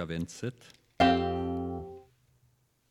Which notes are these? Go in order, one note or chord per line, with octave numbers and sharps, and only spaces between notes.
F2 C4 G4 F5